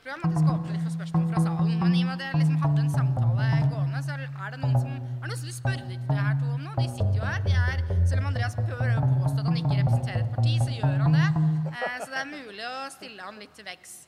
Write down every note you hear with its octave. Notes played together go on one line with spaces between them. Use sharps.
E3
D#3
E3
E3
E3
E3
F3
D#3
D3
C3
A#2
C3
D3
C#3
C3
B2
B2
C#3
B2
G2
G2
F2
E2
F2
G2
A2
A2
A#2
C#3
C3
C#3
E3
C#3
C3
A#2
B2
A2
A#2
B2
C#3
D#3
D#3